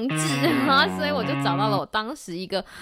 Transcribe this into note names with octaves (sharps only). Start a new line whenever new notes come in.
D#3
C#3
B2
F#2
C#3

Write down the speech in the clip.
防治啊， 所以我就找到了我当时一个